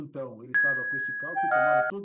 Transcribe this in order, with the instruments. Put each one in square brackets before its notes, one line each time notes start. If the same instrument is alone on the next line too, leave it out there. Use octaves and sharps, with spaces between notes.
[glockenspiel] G#6
[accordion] G5
[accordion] D#5 F#5 [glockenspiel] F6